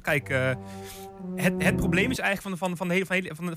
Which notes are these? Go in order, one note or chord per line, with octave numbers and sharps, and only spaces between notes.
G2 G3
F#3
E2 C3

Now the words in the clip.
Kijk, eh, het, het probleem is eigenlijk van, de, van, van, de hele, van, de van, de,